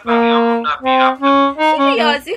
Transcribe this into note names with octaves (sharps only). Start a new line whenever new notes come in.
A#3
C4
C#4
D#4
C#4
A#3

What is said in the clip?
بقیه‌مون نه بی ربطه کی ریاضی